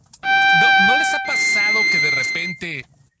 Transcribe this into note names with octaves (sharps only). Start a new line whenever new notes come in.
G5
C7